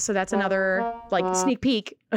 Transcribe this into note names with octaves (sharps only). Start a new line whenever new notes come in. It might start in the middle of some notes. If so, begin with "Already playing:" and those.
G3
A#3
F#3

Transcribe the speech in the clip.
So that's another like sneak peek